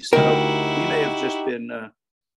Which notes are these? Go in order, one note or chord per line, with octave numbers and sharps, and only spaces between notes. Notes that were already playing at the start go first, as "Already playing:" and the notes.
D2 D#4 E4 F#4 G4 A#4 D#5 G5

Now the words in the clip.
So we may have just been uh,